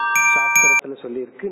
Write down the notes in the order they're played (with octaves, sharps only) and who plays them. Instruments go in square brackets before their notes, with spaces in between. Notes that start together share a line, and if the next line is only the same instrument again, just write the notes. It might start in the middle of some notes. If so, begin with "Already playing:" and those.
Already playing: [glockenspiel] A#5 D6 G6
D7
D7